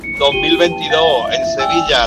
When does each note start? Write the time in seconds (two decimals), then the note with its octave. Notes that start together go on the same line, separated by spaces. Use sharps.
0.04 C#7
0.31 F4 G4 G5 D#7 G7
0.70 B4 G5 A5
0.90 F5 A6
1.24 E5
1.59 D5 G5 G#5 E6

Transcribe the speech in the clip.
2022 en Sevilla.